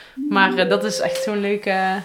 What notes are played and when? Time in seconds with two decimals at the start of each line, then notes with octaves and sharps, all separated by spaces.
0.17 C4
0.23 D4
0.35 B3
0.49 G4
0.60 B4
0.74 C5